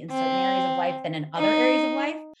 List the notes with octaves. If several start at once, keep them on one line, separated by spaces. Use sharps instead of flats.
C4
D#4